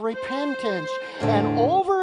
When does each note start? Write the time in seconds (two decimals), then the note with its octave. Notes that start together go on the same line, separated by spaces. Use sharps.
0.14 C5
1.20 E2 A2 D3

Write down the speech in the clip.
repentance. And over